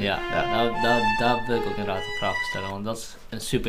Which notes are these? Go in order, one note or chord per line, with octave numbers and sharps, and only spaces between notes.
F4
A5
G#4
B5